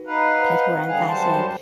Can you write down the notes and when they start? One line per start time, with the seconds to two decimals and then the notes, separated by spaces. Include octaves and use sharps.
0.07 D#4 B4 F5 F#5
0.88 D3 G3 G#4 F5 F#5
1.08 F#2 G3 C5 A5